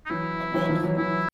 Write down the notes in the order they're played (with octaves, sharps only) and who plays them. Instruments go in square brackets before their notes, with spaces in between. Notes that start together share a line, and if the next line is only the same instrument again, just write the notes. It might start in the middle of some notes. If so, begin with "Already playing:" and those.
[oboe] D#4
[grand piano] E3 F#3 [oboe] E4
[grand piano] E3 F#3
D#3 F3
E3 F#3
[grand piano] E3 F#3 [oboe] E4